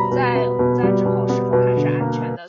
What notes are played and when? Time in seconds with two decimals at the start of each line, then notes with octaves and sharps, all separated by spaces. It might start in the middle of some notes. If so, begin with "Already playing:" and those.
Already playing: B2 G3 B3 A#5 B5
0.11 B2
0.35 B3
0.59 B2
0.83 G3
1.06 B2
1.29 B3
1.53 B2
1.77 D3
2.01 A#3